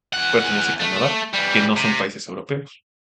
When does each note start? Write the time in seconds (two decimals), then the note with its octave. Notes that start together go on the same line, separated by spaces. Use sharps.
0.13 E2 F#5
0.80 A3
1.34 E3 G3
1.77 C3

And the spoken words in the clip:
pertenece a Canadá, que no son países europeos.